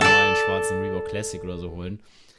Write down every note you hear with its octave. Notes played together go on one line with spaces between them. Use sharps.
A4 D5